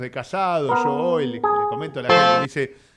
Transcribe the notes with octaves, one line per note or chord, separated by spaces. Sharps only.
B3 A#4
G#4
F3 A3 A4 C5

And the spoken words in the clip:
de casado, yo hoy le, le comento a la gente, me dice,